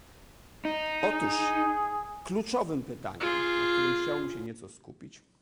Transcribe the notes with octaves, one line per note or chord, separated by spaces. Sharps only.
D#4
G#4
F4 G#4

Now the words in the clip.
Otóż kluczowym pytaniem, na którym chciałbym się nieco skupić,